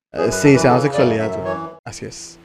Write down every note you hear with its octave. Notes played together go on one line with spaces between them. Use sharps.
F#2 G#4
B4
E3 A4
B4
C#3 A4
B4
F#2 D5
F#2 E5
E3 C#5